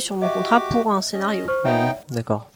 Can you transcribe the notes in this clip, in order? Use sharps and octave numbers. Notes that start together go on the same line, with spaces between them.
F#4 G4 D#5 E5 D6
C#4 D#5
C5 C#6 F6
B3 D#4 C#5 E5 G5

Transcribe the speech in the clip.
sur mon contrat pour un scénario. Hmm, D'accord,